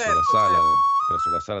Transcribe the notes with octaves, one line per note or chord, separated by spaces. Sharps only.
D#6
C#6
D#6
E6